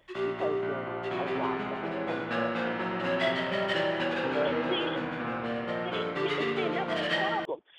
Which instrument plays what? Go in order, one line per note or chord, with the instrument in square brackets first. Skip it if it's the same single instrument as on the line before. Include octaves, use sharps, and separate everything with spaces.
[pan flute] F#4
[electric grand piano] A#1 [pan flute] G4
[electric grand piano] G#2 [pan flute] G4
[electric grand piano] A#1
F3
[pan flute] G4
[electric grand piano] C2 [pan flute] F#4
[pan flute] G4
[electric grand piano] C3
[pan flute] G#4
[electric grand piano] G#3 [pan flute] G#4
[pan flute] G#4
[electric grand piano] E3 [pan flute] D5
[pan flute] C#5
[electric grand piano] A#1 [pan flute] B4
[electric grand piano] A#2 [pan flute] C#5
[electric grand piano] A#1 [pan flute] C5
[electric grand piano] F#3 [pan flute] C#5
[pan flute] D5
[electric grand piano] F2 [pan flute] C#5
[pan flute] E5
[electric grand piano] C3
[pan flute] D#5
[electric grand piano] G3 [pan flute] D#5
[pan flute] D#5
[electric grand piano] E3 [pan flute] D5
[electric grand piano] E2 [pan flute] C#5
[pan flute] B4
C5
[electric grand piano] C3
[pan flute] A#4
[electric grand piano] E2
[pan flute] C5
[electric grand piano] D#3
[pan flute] B4
[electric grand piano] C2 [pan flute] B4
[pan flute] B4
[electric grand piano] A#2
[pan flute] C5
[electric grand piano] A#3 [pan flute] D5
[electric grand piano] F3 [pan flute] D#5
[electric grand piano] G2 [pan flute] A4
[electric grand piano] D3 [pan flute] G4
[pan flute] G#4
[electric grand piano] A#3 [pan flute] G4
[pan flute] A4
[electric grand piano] F3
[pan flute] A#4
[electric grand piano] G#2 [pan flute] E5
[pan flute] D#5
D5
[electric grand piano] E3 [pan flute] D#5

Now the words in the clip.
because there's a lack of a central figure. You know what and I mean? See, and see, and that's the problem.